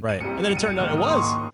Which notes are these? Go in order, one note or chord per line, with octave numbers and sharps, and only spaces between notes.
D#7
C2 C3 G3 C#7
C#7
D#7
C#7
G#2 D#3 A#3 F6
D#6
C6
C#6